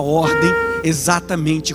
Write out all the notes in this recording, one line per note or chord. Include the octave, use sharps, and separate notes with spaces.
A#4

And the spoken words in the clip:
ordem exatamente